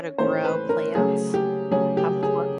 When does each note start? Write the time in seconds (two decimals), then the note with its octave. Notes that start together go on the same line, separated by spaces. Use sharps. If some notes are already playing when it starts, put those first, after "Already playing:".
Already playing: C#4
0.18 A2 E3 A3 C#4 C5
0.44 B4
0.69 A#4
0.95 C#3 F#3 A3 C#4 G#4
1.34 G4
1.71 C#3 F#3 A3 C#4 G#4
1.97 G4
2.23 G#4